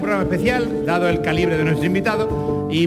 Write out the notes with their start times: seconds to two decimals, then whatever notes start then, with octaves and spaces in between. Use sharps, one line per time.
0.02 D4
0.20 A3
0.37 A#4
0.54 D4
0.72 A3
0.90 F4
1.07 A3
1.25 F4
1.43 A4
1.61 D3
1.77 D4
1.96 D4
2.14 A4
2.31 D3
2.48 D3